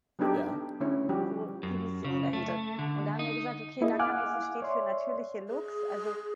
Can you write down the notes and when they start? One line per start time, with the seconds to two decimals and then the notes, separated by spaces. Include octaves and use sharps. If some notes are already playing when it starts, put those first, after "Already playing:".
0.19 F#3 B3 D4 D#4 G4 A4
0.80 D3 A3 C#4 E4 C#5
1.09 F3 G3 F#4 G4
1.63 F#2
2.05 C#3
2.33 A3
2.79 D3
3.19 D#4
3.81 A#3 E4 G#4 D#5
3.99 F5 F#5 G#5 D6 F6 F#6
4.62 C#5 D5 E5 C6
5.49 G#4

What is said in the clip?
ja so die Vision dahinter. Und da haben wir gesagt, okay, Langhaarmädchen steht für natürliche Looks. Also